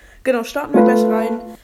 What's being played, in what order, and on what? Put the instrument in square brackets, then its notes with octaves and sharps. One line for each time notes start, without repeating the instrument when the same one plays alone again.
[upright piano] A3 F4 B4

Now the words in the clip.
Genau, starten wir gleich rein